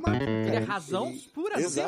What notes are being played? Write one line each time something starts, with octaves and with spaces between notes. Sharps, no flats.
G#2
B2
C#3
A2